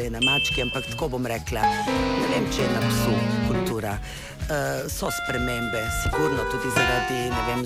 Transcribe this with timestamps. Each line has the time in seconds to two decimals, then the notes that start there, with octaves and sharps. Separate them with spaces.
0.22 E7 G7
1.63 G#2 A4 G#5
1.88 C#3 C4 D4 A#4 B4
2.59 F#3 G#3
2.81 A#2 D5
3.13 A#3
3.54 D#2 F#3 F4
5.07 F5
6.13 G4 A#4 B4 B5
6.76 F4 F#4 F#5
7.29 E4 F#4 A#5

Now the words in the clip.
je na mački, ampak tako bom rekla. Ne vem, če je na psu kultura. Uh, so spremembe, sigurno tudi zaradi vem,